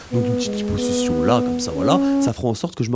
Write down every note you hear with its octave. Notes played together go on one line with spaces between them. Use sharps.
B3
G#3
B3
C#4